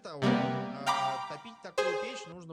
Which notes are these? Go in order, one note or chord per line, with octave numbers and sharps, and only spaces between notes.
C3 G3 A#3 B3
F5 G5 A#5 B5 D6
G#4 C5